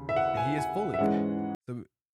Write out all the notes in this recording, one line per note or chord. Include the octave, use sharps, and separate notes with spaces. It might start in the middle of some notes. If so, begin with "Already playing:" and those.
Already playing: D#2 C#3
E5
F#5
G#5
G#5
E5
G#2 E3 G#3 C#4 F#5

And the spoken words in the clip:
and he is fully good. So